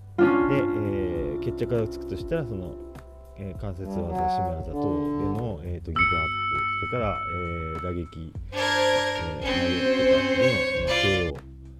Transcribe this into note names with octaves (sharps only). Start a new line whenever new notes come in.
C#4 D4 F4
G2
F#3
D3
E6 C#7
D4 A#4 C5 G#6
C4 C#4 C5
C#5
F4 D5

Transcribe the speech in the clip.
で、え、決着がつくとしたらその、え、関節技締め技等での、えーと、ギブアップ。それから、えー、打撃、えー、投げとかでの、まあ、KO、